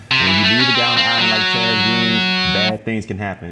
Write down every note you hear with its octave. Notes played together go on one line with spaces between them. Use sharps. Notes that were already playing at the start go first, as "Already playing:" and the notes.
C3
E3
A3
C#4
C4
C4
F#3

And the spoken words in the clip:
when you leave a guy on an island like Chaz Green, bad things can happen.